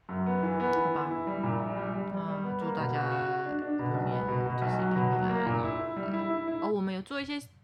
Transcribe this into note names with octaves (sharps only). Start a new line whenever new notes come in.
F#2
B3
E3
B3
E3
E3
E4
G3
A#2
A#1
G3
G3
G3
G3
B3
A#3
B2
F#4
F#4
F#4
D4
D4
B2
B1
B3
B2
B2
B1
F#3
B2
F#3
A#3
A#2
E4
E4
G3
E4
E4
E4